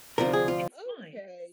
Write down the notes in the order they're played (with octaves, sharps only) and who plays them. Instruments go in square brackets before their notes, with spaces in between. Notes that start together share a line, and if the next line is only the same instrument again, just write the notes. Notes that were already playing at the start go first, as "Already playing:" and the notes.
[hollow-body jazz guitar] D2 C3 F3 A#4
G#4
F4